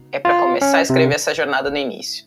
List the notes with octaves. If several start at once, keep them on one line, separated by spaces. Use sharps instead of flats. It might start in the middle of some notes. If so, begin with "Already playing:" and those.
F4
C#4
C3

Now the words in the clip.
É para começar a escrever essa jornada no início.